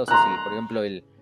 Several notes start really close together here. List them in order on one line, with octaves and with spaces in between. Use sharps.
F#6 A#5 C6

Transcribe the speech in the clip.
O sea, si, por ejemplo, el,